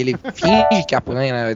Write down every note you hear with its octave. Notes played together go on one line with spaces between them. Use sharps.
D5 E5 F#5 A5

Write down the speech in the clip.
ele finge que apanha, né?